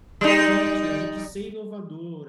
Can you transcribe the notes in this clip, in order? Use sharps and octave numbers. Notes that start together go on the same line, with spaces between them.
G3 D#4